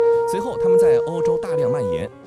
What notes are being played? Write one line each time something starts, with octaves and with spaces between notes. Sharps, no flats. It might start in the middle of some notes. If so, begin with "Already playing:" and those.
Already playing: A#4
B4